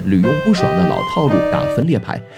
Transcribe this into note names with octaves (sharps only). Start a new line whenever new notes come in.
C5
G4 D#5
C6
D#4 D5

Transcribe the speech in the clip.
屡用不爽的老套路打分裂牌，